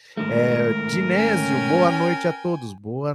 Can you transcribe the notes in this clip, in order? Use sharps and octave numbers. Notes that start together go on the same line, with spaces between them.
G#2 D#3 A3 A#4
C#4 G5 G#5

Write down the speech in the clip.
É, Dinésio, boa noite a todos. Boa